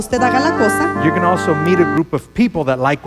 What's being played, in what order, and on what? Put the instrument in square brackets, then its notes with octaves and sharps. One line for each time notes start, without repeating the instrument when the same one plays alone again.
[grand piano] G2 D3 A3 [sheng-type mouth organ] F4
[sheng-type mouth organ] A4
G4
[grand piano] G2 D3 A3 [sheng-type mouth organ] F4
[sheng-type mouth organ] A4
G4
[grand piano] D3 A3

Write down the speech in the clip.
usted haga la cosa, you're going to also meet a group of people that like